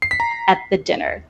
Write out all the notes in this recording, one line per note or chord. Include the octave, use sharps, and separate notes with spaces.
C7
B6
A#5